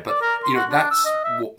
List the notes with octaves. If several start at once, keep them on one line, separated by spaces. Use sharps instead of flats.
D5
A#4
C6
F#4
D4
E6
D#5
E5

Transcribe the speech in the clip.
But, you know, that's what